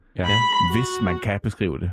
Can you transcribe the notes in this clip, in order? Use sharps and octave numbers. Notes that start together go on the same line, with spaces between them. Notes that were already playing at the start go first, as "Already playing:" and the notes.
B5
F#4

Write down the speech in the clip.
ja. Ja. hvis man kan beskrive det.